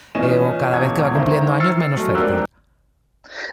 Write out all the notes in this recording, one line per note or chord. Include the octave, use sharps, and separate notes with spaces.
A#2 E3 C#4 D#5 E7
E1 E2 C#5 G#6
D#3 C5 E5 A#5
E6 F6 A6 C7 C#7
F#3 G#3 A3
F2 D4 G4 A#4 E6 F#6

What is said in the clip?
eh, o cada vez que va cumpliendo años menos fértil.